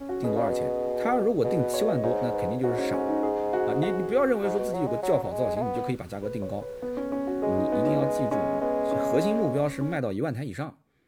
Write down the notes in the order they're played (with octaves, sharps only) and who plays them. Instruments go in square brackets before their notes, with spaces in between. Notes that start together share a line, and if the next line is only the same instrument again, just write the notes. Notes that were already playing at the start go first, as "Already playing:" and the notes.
Already playing: [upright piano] C#4
F#4
[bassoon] B2 [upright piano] G#4
[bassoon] C#3
B2
[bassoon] B2 [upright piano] G#4
[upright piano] B4
C#5
D#5
[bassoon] G#2 [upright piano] C#5
[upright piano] B4
[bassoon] G#2 [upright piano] F#4
[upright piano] C#4
C#4
D#4
G#4
F#4
F#4
[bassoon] G#2
B2
F#3
G#3
F#3
F#3
G#3
G#3
B3
[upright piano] B4
C#5
B4
B3
C#4
C#4
F#4
[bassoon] G#3 [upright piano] G#4
[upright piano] D#4
B3
D#4
C#4
[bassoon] G#3 [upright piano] B3
[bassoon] G#3 [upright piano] C#4
[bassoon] G#3 [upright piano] B3
[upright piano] C#4
C#4